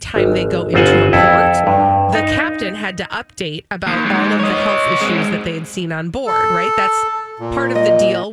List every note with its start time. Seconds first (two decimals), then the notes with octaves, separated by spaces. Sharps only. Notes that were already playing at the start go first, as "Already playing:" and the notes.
0.16 G#1
0.74 G1 C4 F4 C5 F#5 G#5
1.13 F2 E4 A4
1.67 G2
2.15 D#4
3.87 D#2
4.06 G#2
4.39 C#5 D#5
5.01 G#3 C4
6.27 A4
7.39 A#2
7.75 D#5